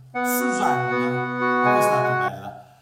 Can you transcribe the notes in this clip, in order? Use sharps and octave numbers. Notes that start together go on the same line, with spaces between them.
B3 F#5
F#4
F#4
B3
B3
F#4
G#3 G#5
F#4
F#5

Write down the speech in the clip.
Susanna, o oh, questa è la più bella,